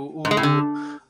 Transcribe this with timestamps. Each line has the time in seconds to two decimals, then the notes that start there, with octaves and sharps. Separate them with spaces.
0.25 G#2
0.31 G#3
0.37 A2
0.43 D3